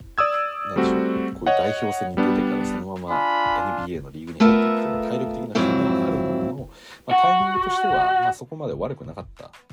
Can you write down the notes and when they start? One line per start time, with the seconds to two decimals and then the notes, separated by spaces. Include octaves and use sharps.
0.18 D5 D#6 E6 G#6
0.76 G3 A3 C4 F#4
1.47 C#5 D#5 F#5
2.17 G3 B3 D4
3.09 D4 F4 G#5 B5
4.40 A3 B3 F4 A#4 E5
5.55 F2 G#2 F#3 C4 E4
7.11 F#4